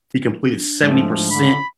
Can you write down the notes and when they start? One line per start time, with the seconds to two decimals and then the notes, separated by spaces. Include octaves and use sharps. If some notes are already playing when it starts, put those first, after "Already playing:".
0.52 D4
0.83 G#2 F3 A3
1.32 D3 B5